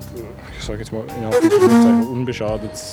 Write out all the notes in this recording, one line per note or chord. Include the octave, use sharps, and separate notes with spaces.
B4
E4
G#4
F#4
A#3